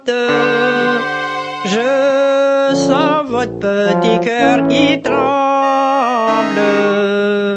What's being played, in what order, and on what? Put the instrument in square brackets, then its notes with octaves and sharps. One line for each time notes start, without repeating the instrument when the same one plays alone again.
[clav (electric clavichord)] D3 [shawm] G4 [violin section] C5 F#5 C6
[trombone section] D3 F3 C#4
A#1
F3 F#3 F4
A2 E3 C#4
D#2 A#2 G3 E4 A4 B4
[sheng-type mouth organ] D#5 A#5
[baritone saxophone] D#3 [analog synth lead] C#4 [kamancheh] E5
[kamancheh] G4 C#6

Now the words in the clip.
Je sens votre petit cœur qui tremble.